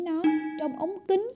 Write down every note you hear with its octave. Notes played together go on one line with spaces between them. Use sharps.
D#4 G#5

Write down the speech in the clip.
nó trong ống kính